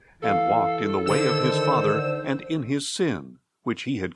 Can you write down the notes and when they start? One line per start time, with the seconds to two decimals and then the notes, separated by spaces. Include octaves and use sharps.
0.23 E3 A4 F5
1.06 D3 D#3 C5 E6